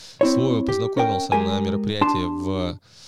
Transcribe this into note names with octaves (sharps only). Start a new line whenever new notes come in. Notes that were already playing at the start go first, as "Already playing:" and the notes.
C4 E4 C#5
G4
C#4 A#4 G5
G#3 G4 G#4 A#4 G#5
D4 G4 A5 C6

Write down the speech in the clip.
С Вовой познакомился на мероприятии в